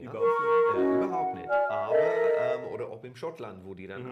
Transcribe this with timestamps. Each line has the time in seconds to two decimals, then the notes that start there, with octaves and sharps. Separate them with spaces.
0.18 A#4 C#6
0.74 C#4 E4 F#4 D#5
1.10 F#5
1.49 D5 G#5 F6
1.69 E5
1.89 A4 A#4 D#5 E5